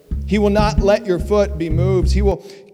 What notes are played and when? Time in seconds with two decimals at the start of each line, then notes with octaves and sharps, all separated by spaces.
0.11 C#2
0.59 D3 F3
0.78 A#3
1.19 C#2
1.70 E2 C3
2.02 C2